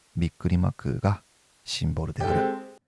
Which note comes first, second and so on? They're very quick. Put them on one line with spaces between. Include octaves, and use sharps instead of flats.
G4 A4 G#3 C4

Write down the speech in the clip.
びっくりマークがシンボルである